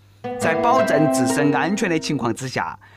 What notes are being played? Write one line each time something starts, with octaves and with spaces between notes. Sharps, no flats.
B3
A#3 B3 E4
C4 E5
A#4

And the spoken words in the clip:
在保证自身安全的情况之下，